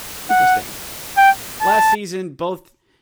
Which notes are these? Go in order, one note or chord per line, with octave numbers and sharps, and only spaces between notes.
F#5
G5
A5